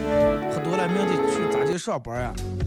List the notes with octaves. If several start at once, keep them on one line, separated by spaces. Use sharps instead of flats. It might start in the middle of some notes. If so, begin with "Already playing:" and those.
Already playing: D3 A3 D4 D5
D5
E4
F#4
G#4
E2 C#3 E3 A3 C#4 A4
G#4
G#4
A4
G#4
G#4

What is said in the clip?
喝多了，明天去咋地上班呀？